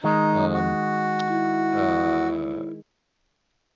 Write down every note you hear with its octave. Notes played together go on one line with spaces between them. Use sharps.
D#3 G#3 D#4
F#4
E4